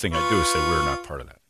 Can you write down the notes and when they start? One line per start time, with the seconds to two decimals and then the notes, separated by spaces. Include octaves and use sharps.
0.13 F4 B4 C#6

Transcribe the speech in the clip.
thing I'd do is say we're not part of that.